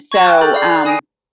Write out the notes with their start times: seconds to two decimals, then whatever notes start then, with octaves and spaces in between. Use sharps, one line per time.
0.12 C#6 G#6 A#6 E7
0.24 G5 D6 F6 F#6
0.41 G#4 A4 D6 G6 A6
0.54 D5 B5 C7
0.69 F#6 F7
0.85 G#5 D#6 A#6 C7 D7 D#7